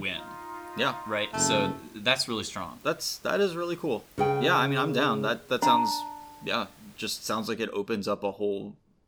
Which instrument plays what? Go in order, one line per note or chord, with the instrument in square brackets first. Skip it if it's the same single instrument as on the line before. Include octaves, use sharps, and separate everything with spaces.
[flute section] D#4 F4
[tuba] F#1 [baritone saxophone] A3
[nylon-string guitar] C#3 G#4 G5
[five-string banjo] D4 A#5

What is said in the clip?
win. Yeah. Right. So that's really strong. That's that is really cool. Yeah, I mean, I'm down. That that sounds yeah, just sounds like it opens up a whole